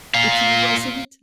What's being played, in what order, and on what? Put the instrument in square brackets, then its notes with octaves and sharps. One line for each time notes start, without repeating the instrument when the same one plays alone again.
[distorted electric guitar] A#2 F5